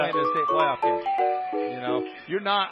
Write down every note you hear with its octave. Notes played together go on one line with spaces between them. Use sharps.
D#4 G#4 B4 C#6
D6
D6
F4 A4 C#5 C#6
B5
F4 A4 D5 A5
G5
F#4 A#4 D5 F#5
D#4 G#4 B4
D#4 F#4 A#4